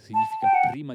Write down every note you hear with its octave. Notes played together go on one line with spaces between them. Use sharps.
A5
G5
F#5